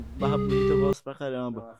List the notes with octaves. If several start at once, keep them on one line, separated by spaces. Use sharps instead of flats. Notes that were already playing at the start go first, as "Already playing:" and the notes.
Already playing: C2
C3 G3 G#4
C2 G4
G3